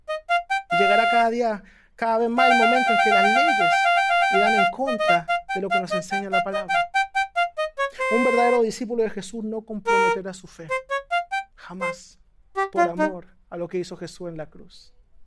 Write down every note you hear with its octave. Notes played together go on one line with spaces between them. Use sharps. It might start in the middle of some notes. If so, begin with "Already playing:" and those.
D#5
F5
G5
F5
F5
G5
F5
G5
F5
G5
F5
G5
F5
G5
F5
G5
F5
G5
F5
G5
F5
G5
F5
D#5
D#5
F5
F5
G5
F5
D#5
G5
F5
D#5
G5
F5
G5
G5
F5
D#5
C#5
C5
A#4
C5
C#5
F5
G5
C5
G4
F4
D#4